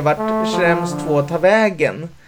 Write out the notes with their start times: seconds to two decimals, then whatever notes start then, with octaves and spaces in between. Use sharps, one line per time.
0.18 A3
0.53 F3
0.89 D3